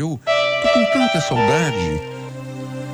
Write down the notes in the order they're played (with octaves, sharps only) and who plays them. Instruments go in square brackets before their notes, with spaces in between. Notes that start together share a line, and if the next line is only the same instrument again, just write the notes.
[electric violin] D5 [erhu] E5
[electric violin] D5 [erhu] E5
[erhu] G5
[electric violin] A#4 [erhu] A5